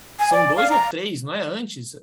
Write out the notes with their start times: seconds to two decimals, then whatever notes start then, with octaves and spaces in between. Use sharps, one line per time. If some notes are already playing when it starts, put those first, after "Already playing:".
0.19 G#5
0.32 D5
0.57 F5
0.70 A#5